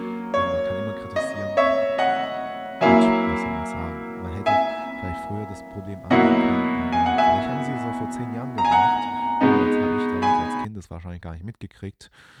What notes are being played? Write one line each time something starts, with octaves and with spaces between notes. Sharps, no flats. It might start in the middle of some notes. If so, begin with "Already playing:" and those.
Already playing: F#3 A#3 C#4
C#5
D#5
C#5 E5
D#5 F#5
F#3 A#3 E4 E5 G#5
E5 G#5
B2 F#3 A#3 E4 D#5 F#5
G#5
F#5
E5 G#5
A#5
G#5
F#5 A#5
B2 G#3 B3 D#4
G#5 B5